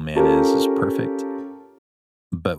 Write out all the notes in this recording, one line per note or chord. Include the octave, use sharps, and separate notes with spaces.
C#4 F4 G4 A4 A#4